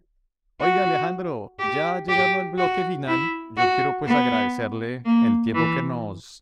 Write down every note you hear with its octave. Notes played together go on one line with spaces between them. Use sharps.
F#4
G4
G4
F#4
E4
F#4
B3
A#3
E3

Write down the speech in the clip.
Oiga, Alejandro, ya llegando al bloque final, yo quiero pues agradecerle el tiempo que nos,